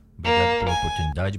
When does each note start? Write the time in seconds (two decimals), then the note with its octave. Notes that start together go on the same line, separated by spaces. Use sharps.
0.24 A#3
0.70 G#5